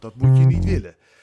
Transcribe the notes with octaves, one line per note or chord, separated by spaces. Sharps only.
C3
F1